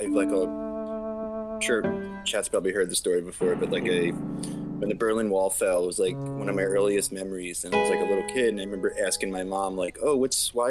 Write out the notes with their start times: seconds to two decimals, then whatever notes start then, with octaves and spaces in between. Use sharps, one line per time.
0.06 A3 D4
1.84 G3
3.41 F2 D3 F#3 G3 A3 C4
6.05 C#3
7.72 G#3 B4 G#5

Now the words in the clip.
I've like a sure chat's probably heard the story before, but like Mm. a when the Berlin Wall fell it was like one of my earliest memories, and I was like a little kid, and I remember asking my mom like, "Oh, what's why